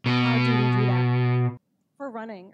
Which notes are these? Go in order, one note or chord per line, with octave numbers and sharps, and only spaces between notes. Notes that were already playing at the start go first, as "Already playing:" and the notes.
B2